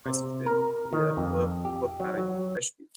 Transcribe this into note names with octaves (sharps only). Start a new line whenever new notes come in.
C3
A#4
D#3
F2
G4
F#3
F#3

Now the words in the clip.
mais sistêmico, que é a tua, tua praia, pesquisa.